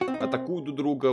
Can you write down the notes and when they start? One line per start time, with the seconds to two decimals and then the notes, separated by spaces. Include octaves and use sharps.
0.01 F#4
0.08 C4
0.14 D#4
0.20 C4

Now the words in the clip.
атакуют друг друга.